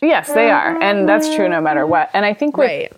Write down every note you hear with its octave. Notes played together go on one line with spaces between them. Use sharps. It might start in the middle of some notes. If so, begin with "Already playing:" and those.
D4
E4
D#4
D#4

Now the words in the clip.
Yes, they are, and that's true no matter what. And I think with Right.